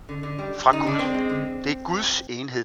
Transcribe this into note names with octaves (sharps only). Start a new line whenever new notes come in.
D3
D3
G3
G3
D3 D#4
D3 D4
G#3 C4
G#3
D3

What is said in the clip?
fra Gud. Det er Guds enhed.